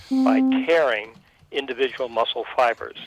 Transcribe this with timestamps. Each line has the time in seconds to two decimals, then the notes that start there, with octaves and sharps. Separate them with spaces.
0.11 C4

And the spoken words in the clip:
by tearing individual muscle fibers.